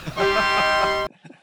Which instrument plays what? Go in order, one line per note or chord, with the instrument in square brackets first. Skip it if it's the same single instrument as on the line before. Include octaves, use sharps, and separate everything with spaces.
[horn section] G3 D#4 C6 [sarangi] G4